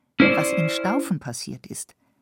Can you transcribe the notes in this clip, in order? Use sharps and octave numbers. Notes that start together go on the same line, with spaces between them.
C#4 E4 C5 D5